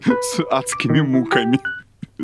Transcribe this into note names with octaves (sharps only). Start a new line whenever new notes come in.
B4
D6
D#3
E4
G4
F#6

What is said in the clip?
с адскими муками